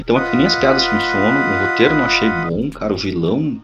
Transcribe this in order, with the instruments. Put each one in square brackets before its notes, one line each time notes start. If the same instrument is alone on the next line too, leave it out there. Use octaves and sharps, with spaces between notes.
[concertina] F4 B4 D#5 F#5 B5 D#6